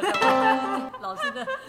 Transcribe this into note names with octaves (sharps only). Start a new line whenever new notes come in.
E5
C4
D5